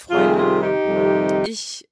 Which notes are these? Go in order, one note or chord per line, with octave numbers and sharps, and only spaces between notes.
F2 C3 D#3 G3 F4 G#4
F4 G#4
D#4 G4
F2 C3 D#3 G3